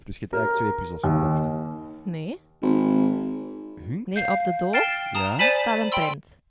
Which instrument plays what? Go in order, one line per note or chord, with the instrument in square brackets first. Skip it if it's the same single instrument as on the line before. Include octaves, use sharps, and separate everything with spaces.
[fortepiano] A#4
D#2
[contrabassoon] G#1
[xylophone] F5 G6
G5 F6 A6 C7 E7 G7
A5 A#5 D#6
C5 D5 G#5 A5 B5 B6
G5 B5 C6 E6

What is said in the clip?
Dus je hebt eigenlijk twee puzzels gekocht. Nee, Nee, op de doos Ja? staat een print.